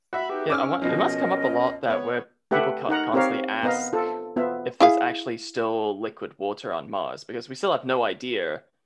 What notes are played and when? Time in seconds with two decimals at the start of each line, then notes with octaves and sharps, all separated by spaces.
0.13 F#4 E5 B5
0.29 B3 D#4 G4 G#4
0.50 C#4 D6 E6 F6
0.82 C#2 B2 F3 A#4 D#5
1.88 B3 C#5
2.51 A3 G4 B4 E5 F#5
2.89 D#4 A#4 F#5 A#5
3.13 C4 G4 A#4 C#5 F5
3.63 B3 A#4 D#5 F5
3.93 F4 A4
4.37 B3 F4 E5
4.80 E4 G#4 F5